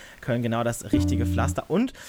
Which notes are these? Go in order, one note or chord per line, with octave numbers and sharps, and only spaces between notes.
F2 D4